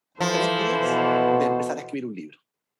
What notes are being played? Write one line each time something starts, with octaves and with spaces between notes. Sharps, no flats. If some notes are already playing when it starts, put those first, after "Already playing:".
E3 F3 A4 C5
B2